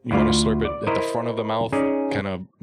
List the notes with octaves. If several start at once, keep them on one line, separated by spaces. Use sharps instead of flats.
D2 E4 F4 D5 F5
D5
E4 A#4 C5 D#5
C#4 D#4 G#4 D5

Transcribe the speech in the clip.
You want to slurp it at the front of the mouth, kind of